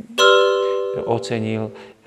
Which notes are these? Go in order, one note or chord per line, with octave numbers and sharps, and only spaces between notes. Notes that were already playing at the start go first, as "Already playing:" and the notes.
G4 B4 D5 C6 E6 F6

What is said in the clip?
ocenil